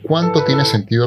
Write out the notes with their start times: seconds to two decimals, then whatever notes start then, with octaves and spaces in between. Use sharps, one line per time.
0.22 E3 A4
0.38 B4
0.45 A2
0.53 A4